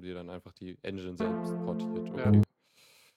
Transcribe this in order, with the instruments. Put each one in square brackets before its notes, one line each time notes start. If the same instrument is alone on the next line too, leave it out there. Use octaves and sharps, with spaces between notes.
[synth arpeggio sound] F3 A3
[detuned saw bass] G#2